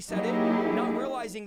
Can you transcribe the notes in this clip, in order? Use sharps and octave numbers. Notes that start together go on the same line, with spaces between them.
F#3 A#3 D#4 E4 G4 G#4